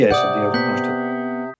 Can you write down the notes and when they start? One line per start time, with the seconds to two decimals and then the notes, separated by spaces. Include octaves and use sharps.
0.11 C3 D5 F#5 D#6 G6
0.54 B3 G6 B6